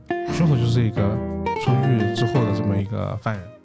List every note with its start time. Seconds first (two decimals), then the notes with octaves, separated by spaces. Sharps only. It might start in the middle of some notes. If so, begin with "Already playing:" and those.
0.11 F4
0.28 F2 D3 F3 A3
0.96 E2 E3 G3
1.46 A#4
1.56 A4
1.66 A2 G3 A#3 G4
1.83 F4
2.00 F4
2.18 F4
2.35 A2 F3 A3 D4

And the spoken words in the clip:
凶手就是一个出狱之后的这么一个犯人，